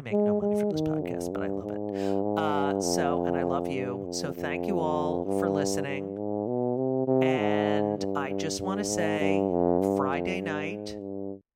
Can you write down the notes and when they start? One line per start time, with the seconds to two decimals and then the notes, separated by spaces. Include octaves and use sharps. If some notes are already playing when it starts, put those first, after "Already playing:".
0.11 G#3
0.42 G#3
0.72 D#3
1.02 F2
1.31 G2
1.62 G#2
1.92 G2
2.23 G#2
2.53 G2
2.83 F2
3.75 G2
4.05 F2
4.35 F2
5.25 G2
5.87 G2
6.16 G#2
6.47 B2
6.77 C3
7.07 C3
7.38 G#2
7.98 G2
8.28 G2
8.59 G2
8.89 G#2
9.20 G2
9.50 F2
9.80 G2
10.10 F2
10.41 G2
10.70 G#2
11.00 G2